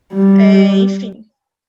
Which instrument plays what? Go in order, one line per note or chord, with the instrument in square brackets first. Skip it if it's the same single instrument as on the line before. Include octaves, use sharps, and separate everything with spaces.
[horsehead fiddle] G3